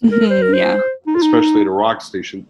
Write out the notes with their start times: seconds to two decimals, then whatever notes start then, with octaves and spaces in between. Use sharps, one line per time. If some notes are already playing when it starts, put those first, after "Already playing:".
0.12 A#4
0.30 C5
0.42 A#4
0.53 C5
1.07 D#4
1.15 F4
1.22 D#4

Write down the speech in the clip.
Mm-hmm, yeah. Especially at a rock station.